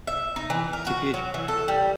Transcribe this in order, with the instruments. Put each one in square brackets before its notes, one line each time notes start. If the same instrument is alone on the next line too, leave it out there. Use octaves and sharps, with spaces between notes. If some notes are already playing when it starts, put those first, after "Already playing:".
[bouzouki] E5
D#4
E3
A#4
F#4
F#3
E3
A4
G3